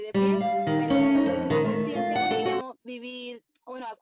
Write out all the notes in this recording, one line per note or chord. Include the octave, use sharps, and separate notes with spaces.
G3
F5
D#3
C#4
D#4
F2
D#3
A3
F4
F#5
A4
F#4